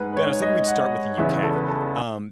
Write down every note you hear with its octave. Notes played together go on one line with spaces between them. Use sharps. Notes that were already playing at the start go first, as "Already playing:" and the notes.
Already playing: G#2 G#3 B4 F#5
B4
C#5
D#5
F#5
E2 C#3 E3 B3 E5
B4
A4
B4
A4